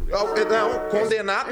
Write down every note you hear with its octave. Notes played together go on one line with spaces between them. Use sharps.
F#3
A4
D#4
F#4